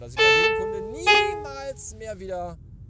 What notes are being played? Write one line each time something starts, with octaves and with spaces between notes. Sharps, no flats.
A4
G#4